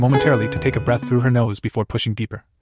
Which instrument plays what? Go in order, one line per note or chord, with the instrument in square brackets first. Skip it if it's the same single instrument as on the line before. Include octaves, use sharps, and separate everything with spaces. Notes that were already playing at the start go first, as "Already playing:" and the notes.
Already playing: [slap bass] C#3
[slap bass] C#4 [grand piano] G#4
[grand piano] B4
[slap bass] C#4
C#3
D#2
C#3
C#4
B3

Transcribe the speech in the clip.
momentarily to take a breath through her nose before pushing deeper.